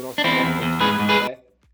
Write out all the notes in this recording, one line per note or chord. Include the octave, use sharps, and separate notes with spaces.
D4
E2 C4 E4
E2
E2
G#2 G#4 B4
G#2
G#4 B4